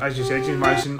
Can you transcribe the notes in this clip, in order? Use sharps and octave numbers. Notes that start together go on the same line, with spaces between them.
G4
F#4
F4 G4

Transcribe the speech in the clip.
as you said, James Maddison